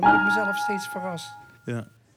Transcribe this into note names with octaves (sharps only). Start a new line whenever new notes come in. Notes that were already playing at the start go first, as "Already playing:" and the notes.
G#5 A#5 F6